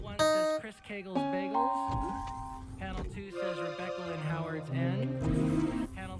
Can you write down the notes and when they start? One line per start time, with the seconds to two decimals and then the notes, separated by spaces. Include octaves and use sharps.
0.19 D#4
1.15 C#4 G#5
1.54 G5 A#5 C6
3.29 F4 C5 D5 F5 D#6
4.15 D#3
4.66 C3 C4
5.18 D#3 A#3 C4 D#4 E4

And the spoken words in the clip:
one says Chris Cagle's Bagels. Panel two says Rebecca Lynn Howard's End. Panel